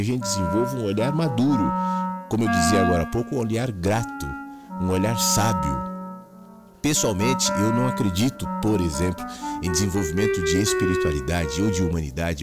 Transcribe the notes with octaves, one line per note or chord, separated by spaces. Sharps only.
G3
F#3
E3
F#3
A#3
C#4
F#3
G3
F#3
G3
F#3
E3
F#3
G3
B3
D4
F#4
G4
G4
G4
F#4
A#4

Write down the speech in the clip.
a gente desenvolva um olhar maduro, como eu dizia agora há pouco, um olhar grato, um olhar sábio. Pessoalmente, eu não acredito, por exemplo, em desenvolvimento de espiritualidade ou de humanidade.